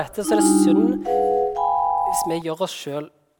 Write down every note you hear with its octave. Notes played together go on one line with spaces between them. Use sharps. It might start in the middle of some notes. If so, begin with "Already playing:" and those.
D#4 E4 G#5
G3 D4 D#4 F4 G4
G#4 B4 F5 F#5
F5 G5 G#5 B5